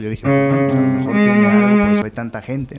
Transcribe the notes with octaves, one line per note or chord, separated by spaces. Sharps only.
C#3
C3
G#3